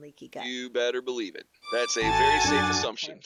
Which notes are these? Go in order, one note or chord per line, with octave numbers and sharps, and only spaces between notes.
D6
G#1 F#4 A4 F#5 G#5 A5 A6
F#2 D4